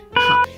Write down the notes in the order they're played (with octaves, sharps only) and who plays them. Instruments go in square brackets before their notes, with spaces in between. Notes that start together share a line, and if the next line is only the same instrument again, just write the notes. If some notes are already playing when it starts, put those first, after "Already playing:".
[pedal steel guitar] B4